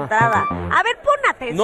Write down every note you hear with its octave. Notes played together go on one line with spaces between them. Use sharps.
C3 D6
G2
F2